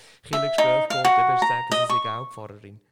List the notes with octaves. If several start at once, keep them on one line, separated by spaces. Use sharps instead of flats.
E5
D#4
F5
F#4
A#5
D#5
C#6